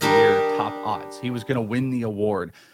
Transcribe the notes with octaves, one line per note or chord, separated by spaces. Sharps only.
G3 D4 G4 A#4 D#5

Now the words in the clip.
the Year top odds. He was going to win the award.